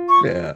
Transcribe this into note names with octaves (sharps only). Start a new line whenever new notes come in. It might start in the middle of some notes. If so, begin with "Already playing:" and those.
Already playing: F4
C#6